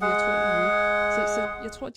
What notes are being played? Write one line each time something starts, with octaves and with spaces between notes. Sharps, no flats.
G#3 G#4 F#5